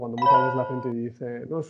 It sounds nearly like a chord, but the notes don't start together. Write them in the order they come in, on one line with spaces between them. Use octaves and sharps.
F5 B5 C#5 A5 C5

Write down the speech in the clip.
Cuando muchas veces la gente dice, no,